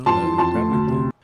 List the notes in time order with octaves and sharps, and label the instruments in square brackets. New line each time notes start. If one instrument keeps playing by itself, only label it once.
[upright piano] F2 A5 C6
E3
F2 A5 C6
A3
D2
C3